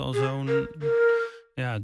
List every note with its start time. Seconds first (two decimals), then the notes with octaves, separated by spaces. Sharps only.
0.14 G#4
0.48 A#4
0.82 A#4